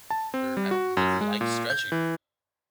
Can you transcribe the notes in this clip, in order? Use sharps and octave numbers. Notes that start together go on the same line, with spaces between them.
A5
C4
G3
F#4
F#2
G#3
A#2
G6
E3